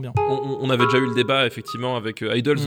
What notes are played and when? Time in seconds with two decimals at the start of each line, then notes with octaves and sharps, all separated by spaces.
0.17 G#4 G#5 A5 D#7
0.80 G4 G#4 B5 C#6 E6 F6
1.68 D#6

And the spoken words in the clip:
bien. On, avait déjà eu le débat effectivement avec euh, Idols Mm.